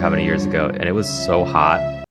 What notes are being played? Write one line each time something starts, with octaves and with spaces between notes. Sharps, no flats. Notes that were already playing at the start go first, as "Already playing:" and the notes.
Already playing: G2 D3 F3 C#5
C#2 C#3 F3 E5
E5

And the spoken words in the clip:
how many years ago, and it was so hot